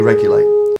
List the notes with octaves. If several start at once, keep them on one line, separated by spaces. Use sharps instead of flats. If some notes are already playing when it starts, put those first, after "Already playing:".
Already playing: G#4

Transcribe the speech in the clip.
regulate.